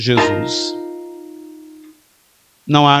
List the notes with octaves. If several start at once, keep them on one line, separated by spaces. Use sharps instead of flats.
D#4 F4 A#4 A5